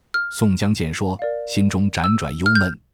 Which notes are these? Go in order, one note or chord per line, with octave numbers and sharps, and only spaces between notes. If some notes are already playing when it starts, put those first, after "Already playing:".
F6
A#4 D5 F5
E6
F6
G6